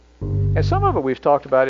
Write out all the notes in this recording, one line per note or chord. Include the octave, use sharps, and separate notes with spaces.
G1